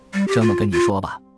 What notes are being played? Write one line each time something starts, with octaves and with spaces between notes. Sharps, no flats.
G3
G4
F4
F4